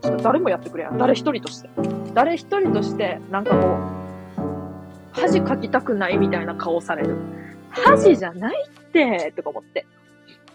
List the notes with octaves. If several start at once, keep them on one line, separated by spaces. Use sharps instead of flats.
B2 A3 D5
B2 A3
A2 E3 G3 C#5
A2 E3 G3
B4
F#2 D3 A3 C#5
F#2 D3 A3
B4
G2 E3 G3 C#5
G2 E3 G3
G2 E3 A3 B4
B4
G2 E3 A3 C#5
D5